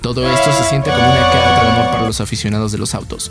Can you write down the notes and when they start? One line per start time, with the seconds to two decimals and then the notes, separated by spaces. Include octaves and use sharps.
0.22 E4 C#5 E5 F5
0.84 F2 B3 C#5 D5 F#5 C#6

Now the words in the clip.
Todo esto se siente como una carta de amor para los aficionados de los autos